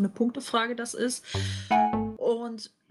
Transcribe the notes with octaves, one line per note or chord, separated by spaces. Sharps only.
G2
A3 E4 F#5 G#5
G#1 A3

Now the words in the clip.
eine Punktefrage das ist. Und